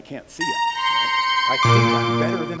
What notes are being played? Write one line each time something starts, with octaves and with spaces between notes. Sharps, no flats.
A#5
C6 G6 C#7
A#2 D6